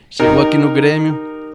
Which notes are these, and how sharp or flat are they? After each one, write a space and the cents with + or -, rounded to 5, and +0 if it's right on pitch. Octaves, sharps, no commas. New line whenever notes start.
D#4 -15 G4 +0 A#4 +0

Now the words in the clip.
Chegou ah. aqui no Grêmio,